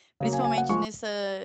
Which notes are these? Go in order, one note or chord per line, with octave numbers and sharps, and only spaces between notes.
C#3 F#3 A#3
G#5
G#5
F#5
F3 G#3 C#6